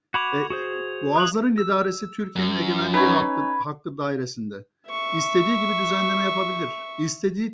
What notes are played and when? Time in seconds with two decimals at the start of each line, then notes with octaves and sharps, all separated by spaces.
0.14 F#4 B5 D6 G#6 F7
0.50 F#4 G#4 C5
1.16 D#6 F#6 F#7
1.58 E6
2.36 F#2
2.94 C#4 D#4 B4 C#5
4.88 E5 C#6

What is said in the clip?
E, Boğazların idaresi Türkiye'nin egemenliği hakkı, hakkı dairesinde istediği gibi düzenleme yapabilir. İstediği